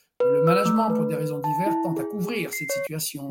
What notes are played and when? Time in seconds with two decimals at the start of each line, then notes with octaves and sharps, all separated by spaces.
0.20 B4
0.47 E6
0.65 A3
0.90 B4
1.44 A5
1.66 E4
1.97 G#4
2.53 C7
2.70 C#5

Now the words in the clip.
le management, pour des raisons diverses, tente à couvrir cette situation.